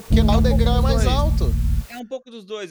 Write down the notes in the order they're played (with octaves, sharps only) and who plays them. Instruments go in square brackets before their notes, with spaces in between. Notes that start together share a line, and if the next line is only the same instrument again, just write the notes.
[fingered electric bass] E1 A#1 D#2 A3